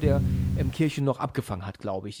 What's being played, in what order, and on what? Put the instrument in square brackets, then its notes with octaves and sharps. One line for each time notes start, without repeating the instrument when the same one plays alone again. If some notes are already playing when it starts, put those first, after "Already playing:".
[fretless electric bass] D#1 F#2 C3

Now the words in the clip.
der ähm, Kirche noch abgefangen hat, glaube ich.